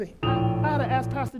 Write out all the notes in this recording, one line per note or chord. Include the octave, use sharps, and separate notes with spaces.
A#1 A2 G5 D#6 F7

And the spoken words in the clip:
it? I, I had to ask Pastor